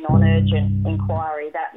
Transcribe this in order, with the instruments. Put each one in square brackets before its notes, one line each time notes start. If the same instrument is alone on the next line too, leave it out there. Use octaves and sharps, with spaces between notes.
[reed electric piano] C2 G2